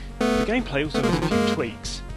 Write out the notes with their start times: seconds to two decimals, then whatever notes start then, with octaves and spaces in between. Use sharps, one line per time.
0.21 A3 B3
0.94 A3 B3
1.03 G#3 A#3
1.09 F3
1.13 D3 E3
1.21 D#3 F3
1.31 G#3 A#3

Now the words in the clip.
The gameplay also has a few tweaks.